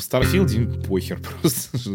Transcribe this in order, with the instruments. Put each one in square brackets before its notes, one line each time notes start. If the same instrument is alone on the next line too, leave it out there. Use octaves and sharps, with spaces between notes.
[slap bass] F2 C3